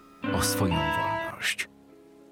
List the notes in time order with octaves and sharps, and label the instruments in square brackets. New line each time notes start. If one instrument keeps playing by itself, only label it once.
[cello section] G#2 [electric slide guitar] C4 D4 B4
[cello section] E4 [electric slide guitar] A5 A#5